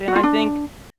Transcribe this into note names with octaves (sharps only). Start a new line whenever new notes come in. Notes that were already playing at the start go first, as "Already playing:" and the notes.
F#4
F4
D4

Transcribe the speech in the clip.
And i think